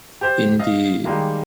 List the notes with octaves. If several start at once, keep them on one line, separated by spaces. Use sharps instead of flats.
G4 C5
D#5 F5
D#3 G3 G#3 A#3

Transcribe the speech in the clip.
in die